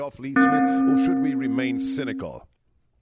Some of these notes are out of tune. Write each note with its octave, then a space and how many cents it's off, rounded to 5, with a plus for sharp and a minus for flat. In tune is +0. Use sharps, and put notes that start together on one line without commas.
C4 +35 A#4 +0